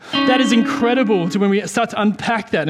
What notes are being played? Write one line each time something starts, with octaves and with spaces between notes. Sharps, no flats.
C#4 D#4